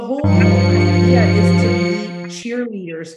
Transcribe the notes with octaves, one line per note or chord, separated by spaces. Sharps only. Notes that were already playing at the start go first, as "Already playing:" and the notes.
G2 F3 C#7